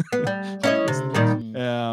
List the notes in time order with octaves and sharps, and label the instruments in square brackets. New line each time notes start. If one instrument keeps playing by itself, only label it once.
[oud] B3
G3
C#4 E4 D#5
C3
A#2 D#3 G3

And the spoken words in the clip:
Faktiskt. Mm, mm.